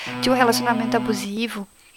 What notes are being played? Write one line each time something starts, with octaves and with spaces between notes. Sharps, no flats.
B2